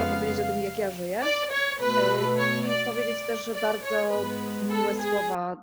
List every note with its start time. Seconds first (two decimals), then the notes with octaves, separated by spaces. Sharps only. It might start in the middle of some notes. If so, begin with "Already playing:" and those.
Already playing: F2 C#3 G#3 B3 F5
1.22 D5
1.51 C#5
1.80 B2 A3 B4
2.38 C#5
2.67 D5
2.96 D5
3.55 D5
3.84 C#5
4.12 G#2 G#3 B3 B4
4.71 A4
5.00 G#4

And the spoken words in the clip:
opowiedzieć o tym, jak ja żyję. Y, I powiedzieć też, że bardzo miłe słowa